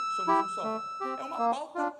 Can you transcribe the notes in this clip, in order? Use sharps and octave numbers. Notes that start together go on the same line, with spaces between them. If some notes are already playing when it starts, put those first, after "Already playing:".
Already playing: E6
E4 G4
A3
C4 G4
A#3
D4 F4